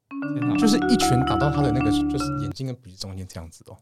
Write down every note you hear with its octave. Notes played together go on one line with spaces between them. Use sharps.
C#4
D3 D4
F#3 D4
D4
D2 E4
D2 F#4
D2 E4
D2
E4
D3
D4
D2
D2 D4
D2
C#3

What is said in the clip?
天哪，就是一拳打到他的那个就是眼睛跟鼻子中间这样子哦。